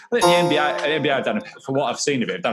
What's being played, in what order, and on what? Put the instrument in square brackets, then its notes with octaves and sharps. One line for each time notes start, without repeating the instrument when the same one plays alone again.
[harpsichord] F3 F4 A#5